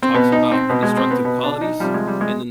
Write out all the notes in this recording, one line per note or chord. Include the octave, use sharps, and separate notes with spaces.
C4
B2 B3
D#4
C4
B2 B3
G#3
C4
B3
B2 B3
D4
D#4
C3 F3 G3
G#3
G3
G#3